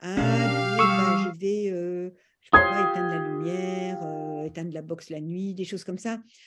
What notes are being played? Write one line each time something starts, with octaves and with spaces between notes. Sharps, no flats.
B2 A3 C#4 D4 G4 A#4 F5
G3 G#4 C#6 E6
F4 G4 C6 D#6 G#6